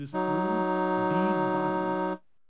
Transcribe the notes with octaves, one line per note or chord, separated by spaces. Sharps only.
F#3 D#4